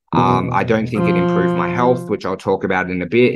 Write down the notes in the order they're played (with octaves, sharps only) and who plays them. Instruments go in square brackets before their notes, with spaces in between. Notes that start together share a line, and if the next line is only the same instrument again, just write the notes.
[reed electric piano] E2 B2
[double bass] F3